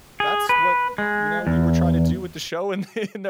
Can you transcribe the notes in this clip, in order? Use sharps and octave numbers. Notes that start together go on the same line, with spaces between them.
G#4
B4
G#3
E2